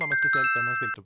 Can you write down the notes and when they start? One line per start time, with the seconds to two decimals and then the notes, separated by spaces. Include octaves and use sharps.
0.01 C7
0.12 G6
0.22 G6
0.33 E6
0.44 E7